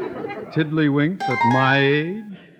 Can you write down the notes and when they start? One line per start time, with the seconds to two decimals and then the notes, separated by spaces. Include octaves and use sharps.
1.20 G5
1.30 C6
1.41 A#5
1.51 G#5